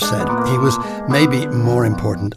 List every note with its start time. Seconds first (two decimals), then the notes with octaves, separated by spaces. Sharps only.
0.02 G#3 D4
0.20 B3
0.29 A#2
0.37 A#3
0.56 A#2
0.84 G#3
1.10 D3 B3
1.37 D3
1.65 F2
1.92 F2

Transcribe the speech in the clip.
said. He was maybe more important